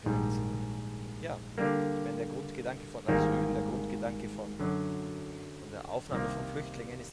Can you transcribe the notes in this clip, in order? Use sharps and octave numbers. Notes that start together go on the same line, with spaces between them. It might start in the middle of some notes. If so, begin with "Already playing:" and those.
A#1 G#2 D#3 G3
D3 G3 A#3
G#1 G#2 D#3 G3 A#3
F#2 D3 F#3
C2 C3 D#3 G3 A#3